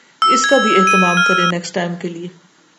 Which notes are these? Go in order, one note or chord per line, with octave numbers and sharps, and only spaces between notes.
E6
G#6
D#7
F6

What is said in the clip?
اس کا بھی اہتمام کرے نیکسٹ ٹائم کے لیے۔